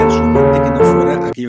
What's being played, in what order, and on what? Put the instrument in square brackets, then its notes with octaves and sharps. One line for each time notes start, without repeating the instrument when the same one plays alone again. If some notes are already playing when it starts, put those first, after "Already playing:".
Already playing: [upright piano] D#2 A4
C#3
F3 A4